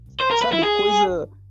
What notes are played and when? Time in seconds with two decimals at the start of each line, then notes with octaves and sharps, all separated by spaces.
0.21 C5
0.31 A#4
0.42 B4
0.53 E4
0.64 G#4